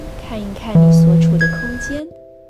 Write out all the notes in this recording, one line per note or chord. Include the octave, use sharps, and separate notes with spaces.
E3
G#6